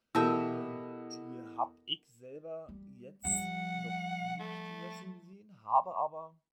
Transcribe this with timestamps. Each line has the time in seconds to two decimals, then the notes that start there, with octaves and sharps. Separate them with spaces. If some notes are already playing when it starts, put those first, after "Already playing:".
0.15 B2 E3 A3 G4 A#4 E5 A5 E6
2.69 G3
3.25 F3 G3 F#5
4.40 A3